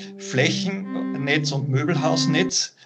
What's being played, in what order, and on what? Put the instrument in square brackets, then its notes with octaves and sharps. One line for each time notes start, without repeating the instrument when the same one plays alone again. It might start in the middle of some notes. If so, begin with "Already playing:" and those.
Already playing: [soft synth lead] G3
[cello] C4
[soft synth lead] D3
[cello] C4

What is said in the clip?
Flächennetz und Möbelhausnetz.